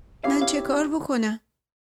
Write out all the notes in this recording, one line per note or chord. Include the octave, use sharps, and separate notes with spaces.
C4 E4 G4 C#5 E5 F5
F5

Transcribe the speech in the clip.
من چه کار بکنم؟